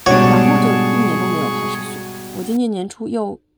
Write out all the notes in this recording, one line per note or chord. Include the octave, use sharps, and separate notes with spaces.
G#2 B2 G3 D4 F#4 G#4 C#5 C#6